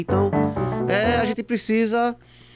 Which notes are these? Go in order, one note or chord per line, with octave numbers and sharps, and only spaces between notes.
G1 B3
G2 D3 A3
B1 G3
A3
B2
B3
E1 B3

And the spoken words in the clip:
Então, é, a gente precisa